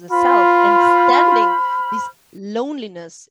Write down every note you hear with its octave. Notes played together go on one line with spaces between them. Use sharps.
F4 C5 B5 F6